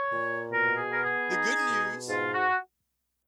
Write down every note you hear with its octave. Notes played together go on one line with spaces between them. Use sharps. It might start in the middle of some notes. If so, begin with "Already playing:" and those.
Already playing: C#5
A#2
B2 A#4
G#4
B3 A#4
G#4
D#4
B2
G#2 F4
F#4